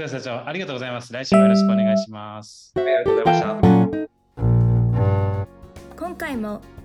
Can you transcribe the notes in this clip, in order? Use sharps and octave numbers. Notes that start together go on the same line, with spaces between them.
G3 E5
F#4 C5 E5
G4 A4
E3 F4 A#4 F5 G5 A5
G#3
A#2 F#3 C#4 F4 A4 F#5
D#4
A#1
G2